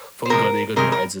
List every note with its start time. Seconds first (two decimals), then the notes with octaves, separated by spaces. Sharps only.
0.25 C5
0.30 C3 F3 G#3 A#4
0.76 C3 D#3 G#3 A#4
0.92 A#4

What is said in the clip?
风格的一个女孩子。